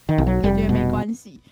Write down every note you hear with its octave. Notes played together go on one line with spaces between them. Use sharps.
D#3
B1
F#3
F1 G3
B2